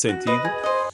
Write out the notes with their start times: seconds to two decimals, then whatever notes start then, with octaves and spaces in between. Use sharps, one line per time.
0.09 F#4
0.27 B4 D#5
0.45 G#4
0.63 C5 D#5